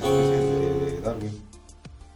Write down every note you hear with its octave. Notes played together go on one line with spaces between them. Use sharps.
F2 C#3 B3 C4 G5 C#6